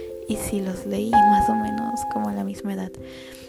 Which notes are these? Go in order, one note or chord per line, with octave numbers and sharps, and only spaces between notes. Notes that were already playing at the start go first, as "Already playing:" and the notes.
G#5